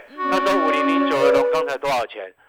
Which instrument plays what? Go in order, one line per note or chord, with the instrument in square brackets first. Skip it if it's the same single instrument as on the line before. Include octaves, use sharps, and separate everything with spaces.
[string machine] C#4 D5 [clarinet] F#4
[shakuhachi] B4